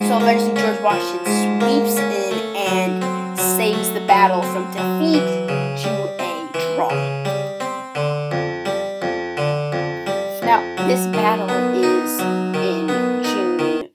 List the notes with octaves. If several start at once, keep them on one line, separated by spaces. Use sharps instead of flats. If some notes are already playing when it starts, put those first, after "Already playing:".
Already playing: G#2 F3
A#3
C#4
F3
G#2
A#3
C#4
A3
F#3
C4
F#3
A3
F#3
C4
F#3
E3
C#3
G3
C4
E3
C#3
G3
C4
D3
F2
G3
F2
D3
F2
G3
F2
F#3
D#3
B3
D#4
F#3
D#3
B3
D#4
D#3